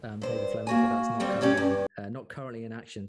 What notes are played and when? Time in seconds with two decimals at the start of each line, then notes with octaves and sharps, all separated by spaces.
0.22 G2 C5
0.67 A#3 F#4 G#5
1.20 D2 G3 C4
1.41 C#4 G4 C#5 D5
1.57 G2